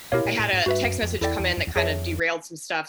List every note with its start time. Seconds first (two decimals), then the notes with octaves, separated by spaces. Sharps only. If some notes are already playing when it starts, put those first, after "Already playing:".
0.12 B2 E4 G4 A#4 C#5 F5
0.25 A#2
0.39 A2
0.53 G#2
0.66 G2 F#4 B4 E5
0.84 F#2
1.02 F2
1.21 E2 E4 A4 D5 G5
1.39 E2
1.57 F#2
1.67 E2
1.76 F2 G#4 C#5 E5 A5